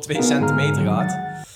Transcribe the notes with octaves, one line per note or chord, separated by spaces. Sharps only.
B3 D#4 F#4 G#4 A#4 F5
G#2 D3 G#3 G#4 A#5 F6
D#3 F#3
F#5 A6